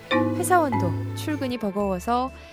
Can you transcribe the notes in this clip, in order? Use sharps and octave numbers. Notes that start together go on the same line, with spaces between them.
G#2 B3 D#4 E4 C5
G#2 C#4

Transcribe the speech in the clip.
회사원도 출근이 버거워서